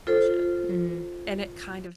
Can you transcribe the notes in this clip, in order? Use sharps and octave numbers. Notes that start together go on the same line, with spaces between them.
F4 A4 C5